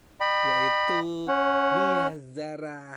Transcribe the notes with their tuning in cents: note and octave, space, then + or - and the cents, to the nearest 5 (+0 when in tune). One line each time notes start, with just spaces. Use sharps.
D#5 -45 G5 +0 B5 +0
C#4 +0 C#5 -40 F#5 +0